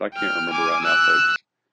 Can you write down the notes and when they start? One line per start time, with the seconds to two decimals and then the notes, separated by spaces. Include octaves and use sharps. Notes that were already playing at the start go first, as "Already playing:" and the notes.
0.13 G5 F6
0.50 G#5 D6
0.82 E6 F#6